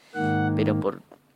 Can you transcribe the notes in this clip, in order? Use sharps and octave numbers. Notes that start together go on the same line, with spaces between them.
G#2 D#3 A#3 F#5